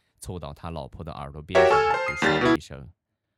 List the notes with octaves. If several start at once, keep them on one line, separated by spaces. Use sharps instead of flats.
F#4 G4 A#4 C#5 E5
A4 G#5 C#6 E6 F6
C5 A5
D#6 C7
D#2 G3 A6
B2 E4